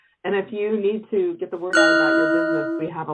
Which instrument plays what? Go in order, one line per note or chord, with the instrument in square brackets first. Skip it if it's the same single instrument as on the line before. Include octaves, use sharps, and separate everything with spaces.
[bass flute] E4 [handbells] D#5 F6 F#6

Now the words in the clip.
and if you need to get the word out about your business, we have a